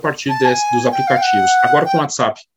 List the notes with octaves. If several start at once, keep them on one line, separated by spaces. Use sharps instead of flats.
A5
G#5
G5
F5
G5
F#5
G5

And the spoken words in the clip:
partir desse, dos aplicativos. Agora com o WhatsApp,